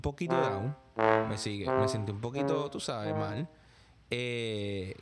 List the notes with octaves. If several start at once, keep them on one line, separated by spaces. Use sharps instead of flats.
C3
A2
C3
C#3
D#3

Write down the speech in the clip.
poquito down, me sigue, me sentí un poquito, tú sabes, mal. Eh,